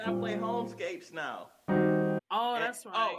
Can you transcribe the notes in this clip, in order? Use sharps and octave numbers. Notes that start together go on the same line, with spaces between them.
A#2 G3 C4
D#3 G3 C4 D#4 F#4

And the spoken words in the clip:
I play homescapes now. Oh, And- that's oh, right.